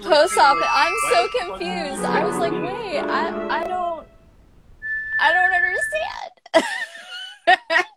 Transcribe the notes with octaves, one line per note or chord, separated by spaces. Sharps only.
E6
C7
D6
E7
D7
D6
F7
F#3 G5
D3 F3 F#3 B3 F#4 G#4
B4
G#3 A3 D4 F4 F#4
E5
A6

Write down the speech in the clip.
post office? like, I'm so the fuck would you confused. I was like, meat? wait, I I don't I don't understand.